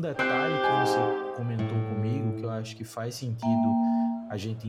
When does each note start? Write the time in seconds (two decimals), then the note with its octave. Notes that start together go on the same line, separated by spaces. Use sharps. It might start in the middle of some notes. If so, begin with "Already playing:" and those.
0.19 C4 G4 F#6 G6 C7
0.64 G#2 G#5
1.59 A2
3.42 A#3 E5 G5